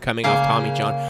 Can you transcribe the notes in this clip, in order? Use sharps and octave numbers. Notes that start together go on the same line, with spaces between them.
C#3 A#3 F5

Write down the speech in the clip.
coming off Tommy John,